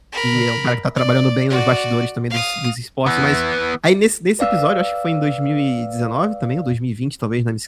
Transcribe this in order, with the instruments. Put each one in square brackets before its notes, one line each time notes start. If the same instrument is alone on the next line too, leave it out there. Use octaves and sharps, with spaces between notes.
[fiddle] A#4 B5
D5
F#4 D5
F5 D#6
[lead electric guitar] E3 B3
[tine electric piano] B4 D5 F5 E6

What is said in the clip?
E Pode é um cara que tá trabalhando bem nos bastidores também dos, dos esportes. Mas aí nesse, nesse episódio, acho que foi em 2019 também, ou 2020, talvez, na Miss